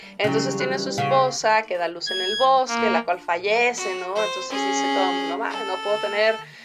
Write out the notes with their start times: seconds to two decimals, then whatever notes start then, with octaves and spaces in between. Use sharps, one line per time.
0.24 C#3 E3 F#3 G3 C#4 E4 G4
0.60 F#4 C5
0.98 C#3 F5 F#5
2.07 G#6
2.68 A#3
3.77 F#4
4.15 C5
4.50 C#4 G#4
5.51 A4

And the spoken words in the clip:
Entonces tiene a su esposa que da luz en el bosque, la cual fallece, ¿no? Entonces dice Tom, no, no puedo tener